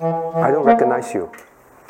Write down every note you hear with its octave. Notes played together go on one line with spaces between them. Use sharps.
E3
E3
A#3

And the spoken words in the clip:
I don't recognize you.